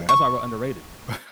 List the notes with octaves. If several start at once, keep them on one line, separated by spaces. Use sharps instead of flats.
C#6